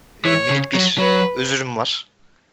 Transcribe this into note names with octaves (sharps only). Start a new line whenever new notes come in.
E3 C#5
C#3
F#3
F#3 B4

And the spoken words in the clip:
e, minik bir özürüm var.